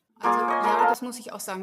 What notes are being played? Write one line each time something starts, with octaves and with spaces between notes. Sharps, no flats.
A#3 F4 G#4 D#6
C#5 D#5 G#5
G#4 A#4 A#5 C6
A4 F5